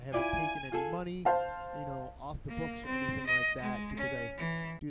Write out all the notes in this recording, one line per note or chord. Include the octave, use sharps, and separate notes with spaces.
E4 F4 D5 G#5
F4 G#4 A4
C5 F5 A5
A#3
C4
D#5
G#3
C#4
E3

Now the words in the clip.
haven't taken any money, you know, off the books or anything like that because I do